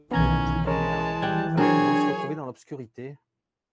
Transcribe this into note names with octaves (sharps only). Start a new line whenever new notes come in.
B1 D#3 E3 B3 C#4 A#5 G#6
E3 G#3 C#4 A#4 C#5 A5
G3 G5 F#6 G#6
F#3 C4 D4 G#4 A#4 C#5